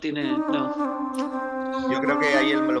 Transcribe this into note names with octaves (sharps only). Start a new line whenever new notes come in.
D#4
D4
D#4
C4
D4
D4
C4
C4
D4
C4
C4
D4
D#4
D#4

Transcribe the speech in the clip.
tiene. No. Yo creo que ahí el, lo